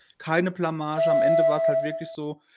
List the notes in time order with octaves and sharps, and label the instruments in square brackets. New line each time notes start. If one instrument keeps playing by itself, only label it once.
[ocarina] E5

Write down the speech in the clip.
keine Blamage. Am Ende war's halt wirklich so